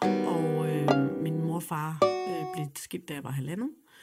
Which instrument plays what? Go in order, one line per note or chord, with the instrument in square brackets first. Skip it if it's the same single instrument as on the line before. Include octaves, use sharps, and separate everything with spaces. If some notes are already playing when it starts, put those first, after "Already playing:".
[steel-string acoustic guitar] D#3 G3 B3 [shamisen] F#3
[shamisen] C#4 F5
[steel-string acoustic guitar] F#4 [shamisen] D5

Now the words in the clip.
og øh, min mor og far øh, blev skilt, da jeg var halvandet,